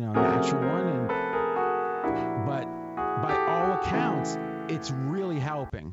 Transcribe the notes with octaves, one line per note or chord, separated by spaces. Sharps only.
C3 F3 A3 C#4 F#4 G#4 A#4
A#4 C5
A4 B4
G#4 A#4
F#4 G#4
A#2 F3 A#3 D4 E4 F#4 G4
F#4 G#4
G4 A4
F#4 G#4
C#3 E3 A3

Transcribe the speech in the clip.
know natural one, and but by all accounts, it's really helping,